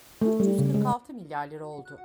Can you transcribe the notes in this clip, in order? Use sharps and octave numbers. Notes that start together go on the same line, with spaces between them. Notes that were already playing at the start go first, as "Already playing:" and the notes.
A3
G3
C#3
G#3